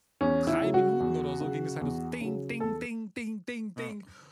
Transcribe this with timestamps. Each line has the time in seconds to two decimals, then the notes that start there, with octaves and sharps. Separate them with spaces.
0.21 E2 C#4
0.47 E4
0.61 C#3 F#3
0.74 F#4
1.00 E2
1.41 C#3 F#3
1.81 E2
2.21 C#3 F#3
2.60 E2 A4